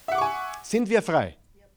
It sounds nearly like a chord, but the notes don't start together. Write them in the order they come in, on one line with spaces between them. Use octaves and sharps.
E5 F#5 D6 C#6 G#5